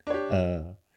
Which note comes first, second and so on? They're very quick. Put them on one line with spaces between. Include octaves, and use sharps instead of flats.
D4 C#5 G4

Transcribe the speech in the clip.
äh,